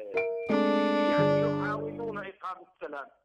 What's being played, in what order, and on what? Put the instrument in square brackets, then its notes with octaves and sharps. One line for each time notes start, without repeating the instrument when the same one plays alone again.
[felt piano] A#4 E5 D7
[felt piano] G#3 A3 C4 [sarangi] D4
[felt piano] G1 G#4